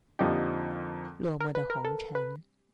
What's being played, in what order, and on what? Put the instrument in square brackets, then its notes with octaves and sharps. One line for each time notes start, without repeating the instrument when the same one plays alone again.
[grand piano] F2 D3 F3 A#3 D#4 [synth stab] G4
[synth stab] A#4
B4
A#4
A4
B4